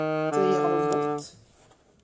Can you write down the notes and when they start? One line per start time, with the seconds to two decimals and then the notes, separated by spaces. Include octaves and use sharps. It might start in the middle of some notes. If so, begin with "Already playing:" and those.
Already playing: D#3
0.32 D3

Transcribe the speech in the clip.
til å gjøre noe godt.